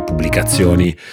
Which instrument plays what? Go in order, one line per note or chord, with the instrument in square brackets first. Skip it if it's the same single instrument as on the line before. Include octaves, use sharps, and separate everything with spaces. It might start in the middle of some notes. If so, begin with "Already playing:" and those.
Already playing: [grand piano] D#4 F4
[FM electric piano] A1
[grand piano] D#4
[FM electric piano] A2
[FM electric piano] C#3 [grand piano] C#4